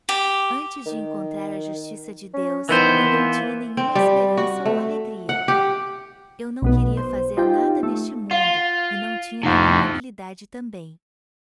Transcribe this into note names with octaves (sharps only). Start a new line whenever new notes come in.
G4
D#3
C#4
D#3 E3 B3 C5
A#3
C4
G3
F#4
A3
F#5
G4
B1 B2 B3
C5
D#4 F4 G4 G5
A3
F4 F5 F#5
F2 A2 C3 D#4 F#5